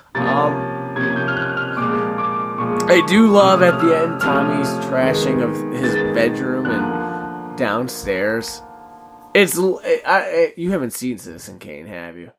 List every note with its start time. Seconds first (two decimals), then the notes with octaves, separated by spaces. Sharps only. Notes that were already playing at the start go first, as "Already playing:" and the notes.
0.15 C3 F3 A#3 C#4 A6
0.96 C3 F3 A#3 C#4 G#6
1.16 G6
1.28 F6
1.37 F#6
1.57 F6
1.77 A#2 F3 G#3 D6
2.18 D6
2.58 A#2 F3 G#3 C#6
2.99 C#6
3.40 C3 F3 A3 C#4 D#6
3.68 F6
3.80 E6
4.21 C3 F3 A3 C#4 F6
5.02 D#3 G#3 B3
5.84 D#3 G#3 B3 A6
6.65 D3 F3 A#3 F#6